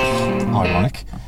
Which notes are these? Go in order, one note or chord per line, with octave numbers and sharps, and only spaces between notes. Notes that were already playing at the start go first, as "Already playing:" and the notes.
Already playing: G4 C5
A#2
G3
A#2
G3 A#4 D#5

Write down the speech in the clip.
Ironic.